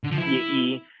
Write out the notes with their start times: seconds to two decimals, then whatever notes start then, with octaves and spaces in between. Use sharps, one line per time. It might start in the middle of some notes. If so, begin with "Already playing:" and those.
0.04 D3
0.11 F3
0.18 E4